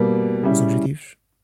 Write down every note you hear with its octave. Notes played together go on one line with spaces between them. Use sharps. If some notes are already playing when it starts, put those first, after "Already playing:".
Already playing: B2 G3 A#3
C#3 G3 C#4 E4